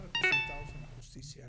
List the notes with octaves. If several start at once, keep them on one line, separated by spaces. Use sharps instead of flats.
A#5
F#4
A5